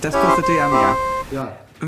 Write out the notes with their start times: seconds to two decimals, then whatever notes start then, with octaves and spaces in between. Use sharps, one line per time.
0.13 C#4 E4 G4 C#5
0.28 C5
0.42 C5
0.71 C4 E4 G4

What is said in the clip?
Das kostete ja mehr. Ja.